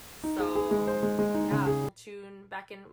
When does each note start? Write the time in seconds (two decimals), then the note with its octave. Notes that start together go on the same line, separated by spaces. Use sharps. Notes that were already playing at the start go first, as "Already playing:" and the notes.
0.24 D#4
0.39 G#4
0.55 G#4
0.71 G#3
0.87 C5
1.03 G#3
1.19 G#3
1.34 D#4
1.51 C#3
1.67 G#4